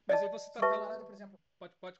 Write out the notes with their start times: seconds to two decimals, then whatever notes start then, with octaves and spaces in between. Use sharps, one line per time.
0.09 D5 D#5 A5
0.62 G4 B4 E5 A5 C#6